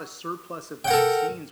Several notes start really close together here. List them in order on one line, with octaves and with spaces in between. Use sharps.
G5 F#5 A#4 A4